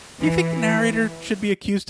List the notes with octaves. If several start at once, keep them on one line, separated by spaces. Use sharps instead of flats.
E3